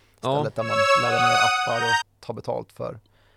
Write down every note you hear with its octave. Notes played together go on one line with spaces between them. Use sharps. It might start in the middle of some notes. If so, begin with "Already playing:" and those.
C#5 E6
F#5 D#6
A#5 G6